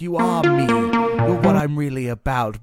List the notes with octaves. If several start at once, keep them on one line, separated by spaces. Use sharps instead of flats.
A#3
F4
A#3
A#3
A#2
G3